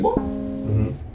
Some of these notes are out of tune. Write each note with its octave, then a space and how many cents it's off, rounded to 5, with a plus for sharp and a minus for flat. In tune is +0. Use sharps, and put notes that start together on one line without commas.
G#3 +0 C4 +40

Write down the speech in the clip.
bom, Uhum.